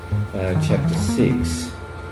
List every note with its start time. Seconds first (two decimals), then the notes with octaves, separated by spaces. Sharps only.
0.12 G#2
0.55 F#2 D#3
0.69 E3
0.77 C#3
0.84 E3
0.98 F#2 G#3
1.09 A#3
1.20 C#3 B3
1.31 B3
1.41 E2